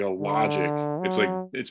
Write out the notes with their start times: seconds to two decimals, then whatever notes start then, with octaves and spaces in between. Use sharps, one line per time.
0.20 D3
1.00 F#3